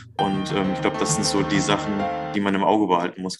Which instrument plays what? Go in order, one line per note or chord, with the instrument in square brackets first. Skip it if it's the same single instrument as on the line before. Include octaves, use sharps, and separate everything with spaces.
[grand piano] D#2 G5
D#3
D#2
C4
D#2
A3
D#2
C4
D#2
D#2
D#3
A3
C4 F5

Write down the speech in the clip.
Und ähm, ich glaube, das sind so die Sachen, die man im Auge behalten muss